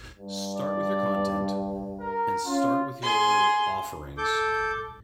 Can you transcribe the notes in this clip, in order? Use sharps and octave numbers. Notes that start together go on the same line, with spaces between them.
G2
D5
A#4
C#4 F4
G#4 C6
A4 D6 G6